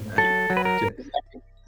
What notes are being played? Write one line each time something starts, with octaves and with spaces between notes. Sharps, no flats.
F#3 A4
F#3
B4
A#4